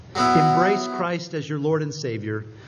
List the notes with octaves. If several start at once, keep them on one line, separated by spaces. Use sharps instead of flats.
F#3 B3 E4